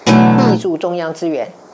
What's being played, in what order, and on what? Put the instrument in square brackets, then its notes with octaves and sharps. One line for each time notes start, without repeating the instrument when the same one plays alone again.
[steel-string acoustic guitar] B2 D3 E3 F#3 A3